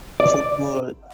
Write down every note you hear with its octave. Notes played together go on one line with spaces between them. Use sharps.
D5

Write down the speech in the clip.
ෆුට්බෝල්